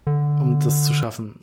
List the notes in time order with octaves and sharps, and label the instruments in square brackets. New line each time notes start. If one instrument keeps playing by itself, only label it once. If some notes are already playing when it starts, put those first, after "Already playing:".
[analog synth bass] D3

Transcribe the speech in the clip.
um das zu schaffen.